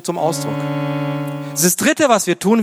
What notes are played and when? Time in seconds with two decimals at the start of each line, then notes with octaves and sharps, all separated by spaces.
0.19 D3 C#4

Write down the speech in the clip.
zum Ausdruck. Das, ist das Dritte, was wir tun.